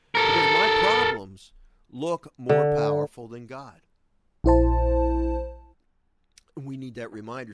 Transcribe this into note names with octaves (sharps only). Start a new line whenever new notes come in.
A4 A#4
D3
A#1 E4 C5 A5